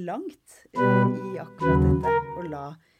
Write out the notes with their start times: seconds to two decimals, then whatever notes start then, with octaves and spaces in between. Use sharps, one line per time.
0.77 B2 G3 B4
1.62 D#2 C#3 F#3 B4
2.04 A#4